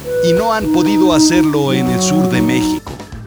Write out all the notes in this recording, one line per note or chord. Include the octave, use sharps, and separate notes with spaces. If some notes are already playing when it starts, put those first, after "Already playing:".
B4
D#4
F#3
D#4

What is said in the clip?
y no han podido hacerlo en el sur de México.